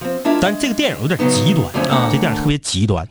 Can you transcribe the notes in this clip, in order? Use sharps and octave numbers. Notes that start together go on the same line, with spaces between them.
F3 C4
G#3 D4 E4 F4 A#4
G#3
A2 C#3 F#3 B3 D#4
F#2 D3 F3 A3 C4 C#4
D2 D3 A3 A#3 F#5